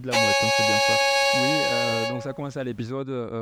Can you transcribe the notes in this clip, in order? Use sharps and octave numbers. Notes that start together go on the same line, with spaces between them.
C#5 G#5